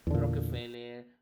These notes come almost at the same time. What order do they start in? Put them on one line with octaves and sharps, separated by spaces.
E2 D3 A#2